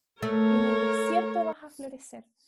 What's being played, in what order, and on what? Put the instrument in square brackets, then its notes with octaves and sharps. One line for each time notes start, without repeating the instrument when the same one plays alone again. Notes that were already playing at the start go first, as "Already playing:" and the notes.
[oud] A3 [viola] A#4 C#5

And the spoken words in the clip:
y en el desierto vas a florecer,